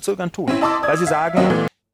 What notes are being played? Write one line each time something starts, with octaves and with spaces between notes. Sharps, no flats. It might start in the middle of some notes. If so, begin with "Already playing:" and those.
C4 C#4 E4
E4 D#5 A5 C6 D6 E6
D5 D#6 G#6
E5 F5
D#2 F#3 A#3 C4 D#5 E5
A#2 E3 A3 B3